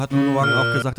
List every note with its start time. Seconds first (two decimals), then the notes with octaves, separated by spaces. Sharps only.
0.12 C#3
0.43 A#2 F6